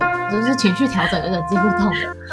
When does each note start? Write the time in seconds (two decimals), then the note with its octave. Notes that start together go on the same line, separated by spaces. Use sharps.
0.01 F4
1.55 F4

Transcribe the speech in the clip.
就是情绪调整的人际互动的，